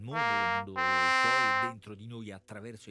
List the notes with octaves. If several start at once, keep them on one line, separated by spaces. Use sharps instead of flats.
A#3
C4